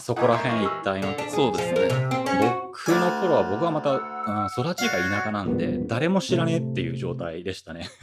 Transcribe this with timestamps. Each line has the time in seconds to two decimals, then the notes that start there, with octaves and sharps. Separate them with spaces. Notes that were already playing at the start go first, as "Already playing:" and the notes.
0.16 A2 D#4 E4 F#5 G#5 D6
0.33 G1 A#4 E5 C6
0.49 A#1 E3 C#4 D#5
0.62 G4 E6
1.02 D3
1.18 D4
1.33 G#4
1.58 F3
1.76 A#4
1.90 C3
2.11 C4
2.26 C#4
2.42 F#4
2.86 D2 D5 G#5
3.82 F#5 E6
4.78 F#4 C#5 D5 F5
5.45 E1 A#1 G2 B3
5.92 C4
6.29 A2 C3 A3